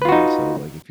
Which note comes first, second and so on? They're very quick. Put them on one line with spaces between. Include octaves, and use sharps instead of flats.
B4 F4 F#4 D#4